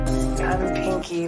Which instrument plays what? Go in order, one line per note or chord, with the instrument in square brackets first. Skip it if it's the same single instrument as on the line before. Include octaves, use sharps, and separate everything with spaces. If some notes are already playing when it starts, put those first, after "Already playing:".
Already playing: [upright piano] C4 [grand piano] D#4
[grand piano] C3
C3
[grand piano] D#4 [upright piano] F4